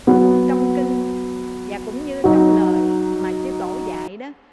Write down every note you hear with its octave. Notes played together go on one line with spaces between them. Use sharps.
F#3 B3 F#4
F#3 D#4 F#4